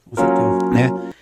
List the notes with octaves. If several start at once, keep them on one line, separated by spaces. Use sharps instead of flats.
F#3 A#3 C#4 F4 A#4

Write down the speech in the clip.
Com certeza. Né?